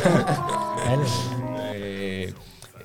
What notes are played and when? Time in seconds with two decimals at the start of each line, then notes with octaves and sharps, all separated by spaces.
0.11 G4
0.25 F#4
0.37 F4
0.50 G#3 E4
0.73 B2
0.96 B2
1.19 C4
1.42 D#4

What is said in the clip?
Έλα, έλα. ε,